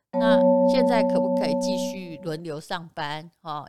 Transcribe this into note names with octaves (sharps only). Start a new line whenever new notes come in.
F#3 B3 C#5 A5